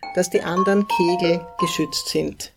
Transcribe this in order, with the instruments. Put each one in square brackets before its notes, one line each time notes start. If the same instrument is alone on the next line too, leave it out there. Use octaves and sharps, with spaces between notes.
[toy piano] G5
D#5
C#6
A#5
F5
B4
C6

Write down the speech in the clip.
dass die anderen Kegel geschützt sind.